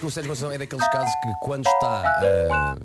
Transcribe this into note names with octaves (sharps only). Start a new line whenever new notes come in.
E5 F5 A#5 D#6 G6
F#5 A5
C#5 F5 F#5 A#5 B5
E5 F5 G#5 E6 F#6
B4 C5 D5
G#5 C6 F#6 E7